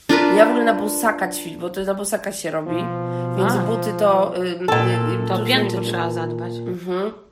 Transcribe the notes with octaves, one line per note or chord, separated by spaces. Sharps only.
D4 F4 A#4 B4
B2 F3
A#2 A4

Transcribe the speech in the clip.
No ja w ogóle na bosaka ćwiczę, bo to na bosaka się robi. Więc A. buty to... ym, y, To pięty trzeba zadbać.